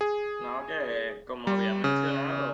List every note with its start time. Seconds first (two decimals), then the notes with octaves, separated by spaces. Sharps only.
0.01 G#4
1.47 G3
1.84 C#3